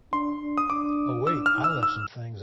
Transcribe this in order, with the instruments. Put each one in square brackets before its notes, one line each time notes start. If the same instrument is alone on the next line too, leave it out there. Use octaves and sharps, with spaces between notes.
[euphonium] D4 [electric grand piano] C6
[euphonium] D4
[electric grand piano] D#6
[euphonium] D4 [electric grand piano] D6
[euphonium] D4 [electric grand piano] E6
[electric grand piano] F6
[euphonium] D#4
[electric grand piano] E6
E6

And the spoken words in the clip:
oh wait, I left some things